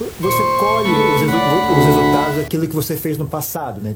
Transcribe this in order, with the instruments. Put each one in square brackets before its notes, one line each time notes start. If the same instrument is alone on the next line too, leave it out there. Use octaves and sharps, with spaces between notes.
[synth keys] D#2 A#2 [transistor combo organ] C5 [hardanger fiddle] C#6
[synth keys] D3 G#3 A3 [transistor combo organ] A4 B4
[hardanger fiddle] C#5 D5 [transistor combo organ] F#5 B5
[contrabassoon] D2 [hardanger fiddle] E5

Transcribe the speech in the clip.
você colhe os, os resultados daquilo que você fez no passado, né?